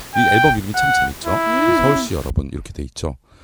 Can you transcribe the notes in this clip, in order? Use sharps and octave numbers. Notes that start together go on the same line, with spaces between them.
G5
F#5
E4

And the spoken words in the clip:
이 앨범 이름이 참 재밌죠. 음. 서울시 여러분 이렇게 돼 있죠.